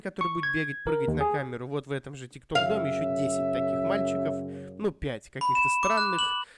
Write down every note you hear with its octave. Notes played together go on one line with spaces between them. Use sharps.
C#6
G#6
A#4
D#2
G#4
F#2 C#3 E5 F5
B5
E7
D6
F#6
F#7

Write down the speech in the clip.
который будет бегать, прыгать на камеру. Вот в этом же ТикТок-доме еще 10 таких мальчиков, ну, 5 каких-то странных.